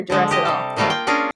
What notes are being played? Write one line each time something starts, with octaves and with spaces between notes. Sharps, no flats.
D3 F3 G#3 A4
G4 D#5
C3 G3 A4
D#3 F#3 G3 A3 A#3 F4
G5
C#4 D4 F4 G#4 A#4